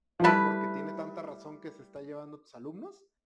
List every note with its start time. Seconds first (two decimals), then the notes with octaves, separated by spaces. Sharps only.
0.20 F3
0.24 G3 A3 E4 B4